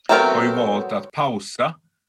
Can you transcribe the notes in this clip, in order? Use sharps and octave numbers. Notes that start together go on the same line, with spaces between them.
F#3 A3 B3 C4 A#4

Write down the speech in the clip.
har ju valt att pausa